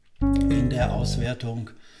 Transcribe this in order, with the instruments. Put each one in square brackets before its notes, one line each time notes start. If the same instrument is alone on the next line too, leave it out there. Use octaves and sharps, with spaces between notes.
[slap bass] G1 [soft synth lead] C#4
[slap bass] D3
G1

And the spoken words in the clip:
in der Auswertung